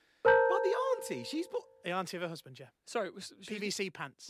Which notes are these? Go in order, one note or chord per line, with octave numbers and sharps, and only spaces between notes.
A#4 C5 A5 A#5 G6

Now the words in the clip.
By the auntie. She's put. The auntie of her husband, yeah. sorry, was- was- PVC pants.